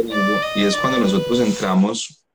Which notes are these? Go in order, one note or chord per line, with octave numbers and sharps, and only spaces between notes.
D5
D#5
D5
B4